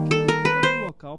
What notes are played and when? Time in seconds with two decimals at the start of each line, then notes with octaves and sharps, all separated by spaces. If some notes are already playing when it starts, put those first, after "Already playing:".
Already playing: D#3 G3 A#3
0.11 A4
0.28 A#4
0.45 B4
0.63 C5